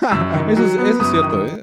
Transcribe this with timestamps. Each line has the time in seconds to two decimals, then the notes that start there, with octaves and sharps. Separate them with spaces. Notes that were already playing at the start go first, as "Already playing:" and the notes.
0.12 F#2 E6
0.34 D#3
0.57 F#3
0.78 B3
0.99 F#2 D#6
1.14 D#6
1.23 D#3
1.30 D#6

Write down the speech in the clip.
Eso, es- eso es cierto, ¿eh?